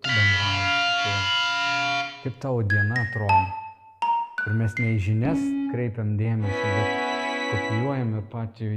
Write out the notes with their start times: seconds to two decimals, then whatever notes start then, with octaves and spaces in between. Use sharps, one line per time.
0.05 F5 B5
2.70 G#6
2.96 A#6
3.29 A5
4.02 A#5
4.38 F#6
4.77 C7
5.25 C#4
6.42 B3 C#4 E4 B6